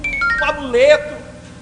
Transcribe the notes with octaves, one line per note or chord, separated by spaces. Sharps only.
D7
C#7
F6
A#6
G6